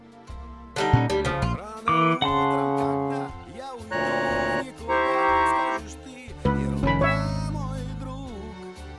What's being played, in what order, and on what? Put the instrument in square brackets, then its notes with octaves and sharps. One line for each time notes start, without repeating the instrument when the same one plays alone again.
[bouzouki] D3 G3 D#4
[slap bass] A#2 C#4
[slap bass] D2 [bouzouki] G3
[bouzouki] C#3 F3
[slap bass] A#1 [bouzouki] F4
[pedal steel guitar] E3 D6
[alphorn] C#3 [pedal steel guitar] F#5 A5 C6
[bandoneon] D2 A#2 C#5 A#5 F#6
[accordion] E4 G4 C5 A#5 C#6
[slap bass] C#2 [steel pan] B4
[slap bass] F1 F2 D#3 [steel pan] C#4 B5
[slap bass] G#1 [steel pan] C#5 E5